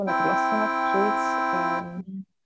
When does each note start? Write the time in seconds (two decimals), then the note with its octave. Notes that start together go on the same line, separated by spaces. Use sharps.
0.07 C4 E4 G5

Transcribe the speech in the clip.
en dat ik er last van heb, zoiets. Ehm,